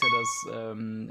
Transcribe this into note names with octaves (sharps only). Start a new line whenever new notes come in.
C#6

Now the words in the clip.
ja, dass ähm,